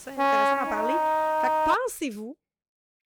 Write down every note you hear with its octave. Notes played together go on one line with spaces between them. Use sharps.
C#4
D#4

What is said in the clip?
ça intéressant d'en parler. Fait que pensez-vous...